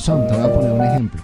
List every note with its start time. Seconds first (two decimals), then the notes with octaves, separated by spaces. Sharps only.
0.10 A#2 G3 A#3 D#5
0.44 A#2 G3 A#3 D5
0.79 A#2 G3 A#3 F#5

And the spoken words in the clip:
son. Te voy a poner un ejemplo.